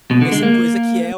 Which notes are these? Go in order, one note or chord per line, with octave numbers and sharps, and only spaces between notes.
B2
D3
G#3
A#3